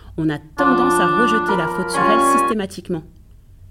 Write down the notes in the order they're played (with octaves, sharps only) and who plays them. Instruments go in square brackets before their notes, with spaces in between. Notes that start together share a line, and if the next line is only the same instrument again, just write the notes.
[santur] F3 C#5 F#5 [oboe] D4
[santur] A#4 B5
[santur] G3 F4 C#5 [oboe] C#4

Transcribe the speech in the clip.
on a tendance à rejeter la faute sur elles systématiquement.